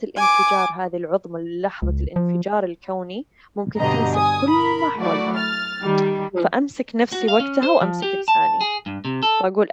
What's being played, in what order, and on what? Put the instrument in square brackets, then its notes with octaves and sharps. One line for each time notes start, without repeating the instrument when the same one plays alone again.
[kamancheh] G#5 D6
[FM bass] C#2
F3
[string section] G2 B2 D3 G4 D#5 A#5
G#5 D#6
A#4 B5
F#3 A3 E4 F#4 D5
F6 A6
D#3 G3 G4
[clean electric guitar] F#4
F5
C#4
C5
F3
G4
A5
G#4
G2
C3
A4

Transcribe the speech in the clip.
الانفجار هذه العظمى لحظة الانفجار الكوني ممكن تنسف كل ما حولها. فأمسك نفسي وقتها وأمسك لساني وأقول